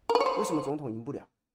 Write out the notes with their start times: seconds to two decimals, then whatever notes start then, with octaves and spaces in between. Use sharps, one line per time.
0.09 A#4
0.15 B4
0.20 C#5
0.26 C5